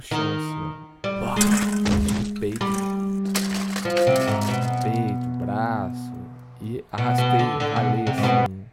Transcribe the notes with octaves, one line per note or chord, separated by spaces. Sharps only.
D#3
G3
G#3
G3
F3
C3
G#2
B2
B2
B2
D3
D3
B2
C3
G#2
B2